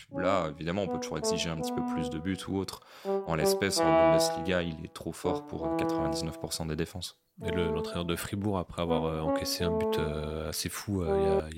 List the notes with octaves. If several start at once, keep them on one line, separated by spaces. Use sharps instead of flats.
C#4
B3
A3
B3
G3
G3
E3
D3
E3
A3
B3
C#4
A3
G3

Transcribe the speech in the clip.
là, évidemment, on peut toujours exiger un petit peu plus de buts ou autre. En l'espèce, en Bundesliga, il est trop fort pour 99% des défenses. Et l'entraîneur de Fribourg, après avoir encaissé un but assez fou il y, a, il,